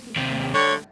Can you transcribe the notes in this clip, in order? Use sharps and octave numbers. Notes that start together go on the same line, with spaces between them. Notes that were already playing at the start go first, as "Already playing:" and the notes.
D#2 C3
D3 C#5 C#6